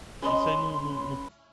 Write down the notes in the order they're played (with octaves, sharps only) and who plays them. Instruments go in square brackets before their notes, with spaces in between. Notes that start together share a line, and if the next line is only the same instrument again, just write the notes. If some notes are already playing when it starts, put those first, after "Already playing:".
[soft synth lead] C#4 [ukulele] G#4 D#5 [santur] B4 [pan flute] C6